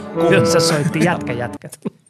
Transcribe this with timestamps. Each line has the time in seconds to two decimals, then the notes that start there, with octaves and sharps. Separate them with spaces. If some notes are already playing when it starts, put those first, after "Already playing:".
Already playing: F#2 D3 G#3 D4
0.16 E3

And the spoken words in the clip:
Kuhmoisille? jossa soitti jätkä jätkät.